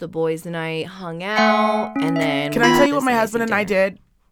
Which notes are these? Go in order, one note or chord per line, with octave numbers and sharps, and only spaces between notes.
A3 E5 F#5 G#5 C6 C#7
C#4
E5
B3 F4 B5 G#6 B6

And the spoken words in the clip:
The boys and I hung out, and then. Can I tell you what my husband and I did